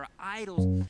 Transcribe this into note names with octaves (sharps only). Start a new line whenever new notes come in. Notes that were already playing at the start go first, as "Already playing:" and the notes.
F#2